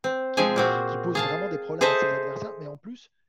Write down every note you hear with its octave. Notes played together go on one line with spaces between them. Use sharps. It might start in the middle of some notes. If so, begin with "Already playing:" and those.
C4
F3 G#3 C4 G#4 G#5
A#2 C4 F#4
G#4 F5 A5
G#4 A4 C5 D#5 E5 A5